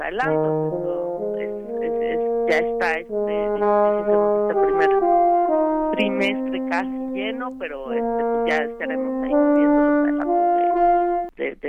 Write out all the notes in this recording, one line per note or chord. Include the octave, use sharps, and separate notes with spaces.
D#3
F3
G#3
A#3
G#3
G#3
G#3
G4
F4
D#4
C4
A#3
C4
D4
F4
F4